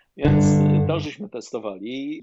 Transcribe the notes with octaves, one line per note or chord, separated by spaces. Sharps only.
G2 D3